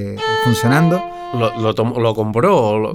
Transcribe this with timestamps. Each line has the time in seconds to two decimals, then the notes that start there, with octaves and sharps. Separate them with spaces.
0.18 A4
0.64 F4
1.11 F4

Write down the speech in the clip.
funcionando ¿Lo, lo, compró?